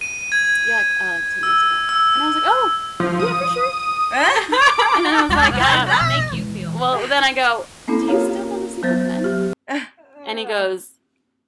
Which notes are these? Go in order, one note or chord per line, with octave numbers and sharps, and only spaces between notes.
D#7
G#6
E6
E6
F3
D#6
D6
D#2 G3 G#3
C3 F3 G3
B2
B2 E3 G3 G#3
A#3 C4 C#4 E4 A4
F4 G4 A#4 C#5 F5 A#5
F#3 B3 C5 A6
F#3 G4